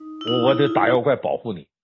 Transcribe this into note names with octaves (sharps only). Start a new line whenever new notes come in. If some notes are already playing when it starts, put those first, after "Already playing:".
Already playing: D#4
E4
D#4
E4
F4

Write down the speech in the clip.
我我得打妖怪保护你。